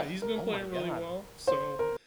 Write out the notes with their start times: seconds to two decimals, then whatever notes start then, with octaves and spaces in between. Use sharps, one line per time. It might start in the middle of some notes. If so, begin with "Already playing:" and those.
0.22 A#4
1.47 C5
1.79 A#4